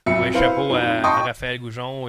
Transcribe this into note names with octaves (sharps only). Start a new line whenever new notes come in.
B1 F2 E5 C#7
E4 B4 C5 F5
F2 D#4
D#5 G5 A5 C6 C#6 D#6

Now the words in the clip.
Oui, chapeau à, à Raphaël Goujon.